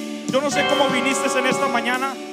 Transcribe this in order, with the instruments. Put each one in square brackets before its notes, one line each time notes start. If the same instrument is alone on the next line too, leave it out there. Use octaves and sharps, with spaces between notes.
[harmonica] G3 C#4 [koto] F#4 C5